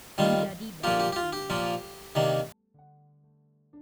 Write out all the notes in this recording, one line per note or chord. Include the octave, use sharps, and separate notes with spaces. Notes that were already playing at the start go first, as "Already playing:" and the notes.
D#3 G3 C4 F4
A#2 F3 A#3 F4 G4
G4
G4
F4
G4
A#2 F3 A#3 F4
C3 D#3 A#3 D4